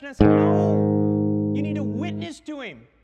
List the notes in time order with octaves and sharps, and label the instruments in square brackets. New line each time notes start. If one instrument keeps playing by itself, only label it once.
[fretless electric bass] G#2 D#3